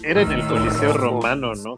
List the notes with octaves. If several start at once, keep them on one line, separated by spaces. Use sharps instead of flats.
A2 D#3 E6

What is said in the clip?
Era en el Coliseo Romano, ¿no?